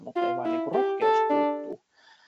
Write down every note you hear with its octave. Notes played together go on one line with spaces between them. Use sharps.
F4
E4
G4
A4
D4